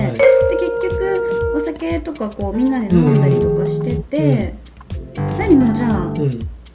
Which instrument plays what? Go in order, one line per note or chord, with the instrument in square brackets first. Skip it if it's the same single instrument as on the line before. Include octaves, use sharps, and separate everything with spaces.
[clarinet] A#4 [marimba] C5 C#5
[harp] A3
D#3 F3 A3 G4 G#4 C#5
G1
A3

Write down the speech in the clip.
はい。で結局お酒とかこうみんなで飲んだりとかしてて、何もうじゃあうん。